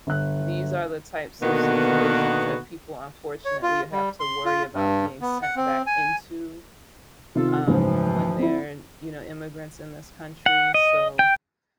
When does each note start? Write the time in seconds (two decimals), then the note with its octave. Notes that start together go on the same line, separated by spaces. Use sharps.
0.07 G1 F#6
1.42 B2 D3 D#3 A#3 B3 F#4
3.45 C#5
3.62 F4
3.92 G3
4.20 C6
4.45 F4
4.74 G2
5.21 B3
5.42 F#5
5.56 C4
5.87 G#5
7.35 C3 D#3 F4 A4
7.67 F#1 D2 G#2 E3 F3
8.39 C4 E4
10.46 F#5
10.74 D#5
11.19 G5